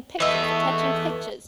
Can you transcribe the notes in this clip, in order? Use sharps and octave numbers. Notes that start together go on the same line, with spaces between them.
E3 A3 B3 D#5 E5